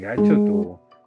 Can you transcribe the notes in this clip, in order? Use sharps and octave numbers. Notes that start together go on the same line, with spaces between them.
G#3